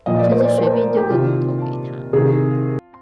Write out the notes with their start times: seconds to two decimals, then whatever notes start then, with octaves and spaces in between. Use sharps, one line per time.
0.06 A#2 F3 D#5
0.19 D5
0.32 C5
0.45 D5
0.58 C5
0.71 A#4
0.84 A#4
0.97 G4
1.10 C3 D#3 F4
2.13 C3 D#3 G#4